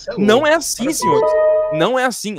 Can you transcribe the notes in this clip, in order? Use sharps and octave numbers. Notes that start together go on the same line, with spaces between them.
B5
A4
D#5